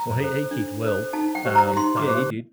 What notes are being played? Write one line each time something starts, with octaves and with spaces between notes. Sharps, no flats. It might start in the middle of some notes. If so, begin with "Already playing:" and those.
Already playing: A#5
A4 C5
D4
A4 C5
D#4 A5
G5
G4 C5
A#5
D#4 C6
D6
G4 C5